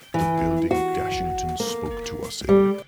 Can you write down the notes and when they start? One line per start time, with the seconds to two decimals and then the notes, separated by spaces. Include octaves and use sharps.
0.14 E3
0.71 F#4
1.60 A#3
2.49 G3